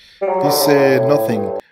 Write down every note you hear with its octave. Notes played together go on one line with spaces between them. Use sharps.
G3
F#3
D3
C#3
A2
A2
A2
G2